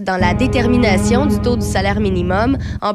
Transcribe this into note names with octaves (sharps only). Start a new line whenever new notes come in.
E1 C2 G#2 G#3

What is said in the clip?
dans la détermination du taux du salaire minimum, en